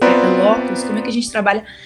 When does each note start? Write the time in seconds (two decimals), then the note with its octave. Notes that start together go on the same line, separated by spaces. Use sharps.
0.01 B3 C4 F4 B4 D5 A#5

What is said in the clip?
é, locos? Como é que a gente trabalha